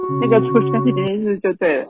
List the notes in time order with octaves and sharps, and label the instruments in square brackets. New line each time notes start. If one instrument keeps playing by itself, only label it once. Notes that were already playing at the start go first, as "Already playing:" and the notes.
Already playing: [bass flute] F#4
[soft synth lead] C#3
C3
C#3